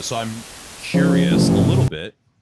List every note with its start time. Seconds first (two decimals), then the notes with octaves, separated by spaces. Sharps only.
0.94 C#3 F3
1.31 A1 G2 C3